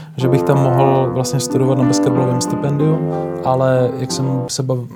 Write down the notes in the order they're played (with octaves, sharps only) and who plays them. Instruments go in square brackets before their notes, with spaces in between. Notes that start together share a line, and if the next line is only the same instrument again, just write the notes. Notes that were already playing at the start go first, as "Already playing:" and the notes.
[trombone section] F2 [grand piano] F3
[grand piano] F3
B3
B3
[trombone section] G2 [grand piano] D4
[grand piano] D4
F3
G#3
[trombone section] F2 [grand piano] C4
[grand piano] G4
C3
C4
[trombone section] G2 [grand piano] F3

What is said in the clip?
že bych tam mohl vlastně studovat na basketbalovém stipendiu, ale jak, jsem se bav,